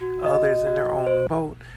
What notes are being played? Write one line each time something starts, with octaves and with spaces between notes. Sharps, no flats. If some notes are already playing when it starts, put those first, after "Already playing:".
Already playing: F#4
D#5
F#4
C5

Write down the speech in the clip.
others in their own boat